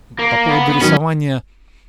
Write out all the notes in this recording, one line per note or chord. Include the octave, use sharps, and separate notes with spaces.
A#3
B3
B3
D#3 F#3 C#4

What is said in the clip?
по поводу рисования